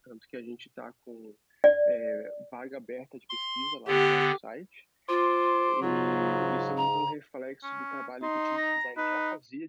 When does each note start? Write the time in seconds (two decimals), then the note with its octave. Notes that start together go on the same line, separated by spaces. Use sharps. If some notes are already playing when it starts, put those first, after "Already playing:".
1.64 D5
3.29 C6
3.87 D3 B3 G4
5.09 F4 C5 D6
5.82 G#2 C#3 F#3 F4
6.77 A#5
7.63 C#4
8.23 D#4 C6
8.58 A#5
8.98 D#4 B4